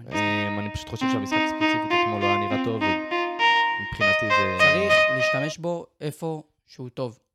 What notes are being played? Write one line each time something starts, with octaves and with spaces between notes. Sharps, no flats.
D#4
C4
D#4
D#4
F4
F4
C4
D#4
F4
A#4
D#5
C5
D#5
D#5
D#5